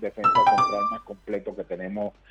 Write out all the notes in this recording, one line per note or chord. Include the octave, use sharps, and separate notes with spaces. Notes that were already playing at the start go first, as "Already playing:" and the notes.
E6
B5
G5
D6